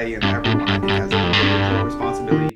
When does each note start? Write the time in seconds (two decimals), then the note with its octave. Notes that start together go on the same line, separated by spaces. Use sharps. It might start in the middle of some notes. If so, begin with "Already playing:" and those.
0.23 G2 D4
0.45 A2
0.53 D4
0.68 G2
0.83 G3
0.90 G2
1.12 G2 A4
1.23 F2
1.33 G2
1.42 D4
1.71 D4
2.02 G4
2.31 D#3